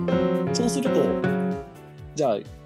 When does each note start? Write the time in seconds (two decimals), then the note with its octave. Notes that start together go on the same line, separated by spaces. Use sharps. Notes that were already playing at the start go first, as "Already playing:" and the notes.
Already playing: F3
0.08 F#3 C4
0.47 C#3
0.85 F#3 C4
1.24 C#3 F#3